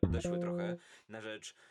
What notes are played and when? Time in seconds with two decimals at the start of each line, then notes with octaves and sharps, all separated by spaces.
0.03 F#2
0.10 E2
0.17 E3
0.24 F3